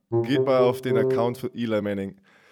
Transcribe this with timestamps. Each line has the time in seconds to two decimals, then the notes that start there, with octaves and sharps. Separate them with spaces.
0.12 A#2
0.34 C3
0.57 C3
0.80 C3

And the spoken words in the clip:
geht mal auf den Account für Eli Manning.